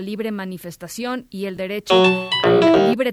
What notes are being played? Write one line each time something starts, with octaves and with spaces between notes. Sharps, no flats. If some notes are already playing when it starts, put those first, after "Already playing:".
F#3
A5
B5
A#1
E4
D#2